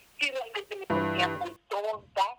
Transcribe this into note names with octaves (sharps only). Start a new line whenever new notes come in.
G2 E3 E4 F4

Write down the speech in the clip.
sí realmente me sentía muy tonta,